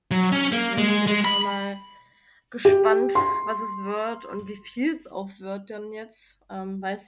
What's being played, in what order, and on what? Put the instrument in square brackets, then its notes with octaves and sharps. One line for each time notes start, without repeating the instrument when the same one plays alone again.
[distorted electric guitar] F#3
C#4
A#3
G#3
G#3
B5
[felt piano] G4
C6